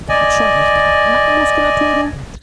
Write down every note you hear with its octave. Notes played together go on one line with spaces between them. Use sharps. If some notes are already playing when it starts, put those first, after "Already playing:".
D5 D#5 G#5